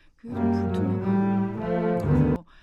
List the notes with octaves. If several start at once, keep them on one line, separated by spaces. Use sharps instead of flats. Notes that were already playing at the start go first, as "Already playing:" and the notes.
F#2 G3 A#3
G#2 F#3
A2 G3
F3 A3
D2 G2 D3 D#3 B3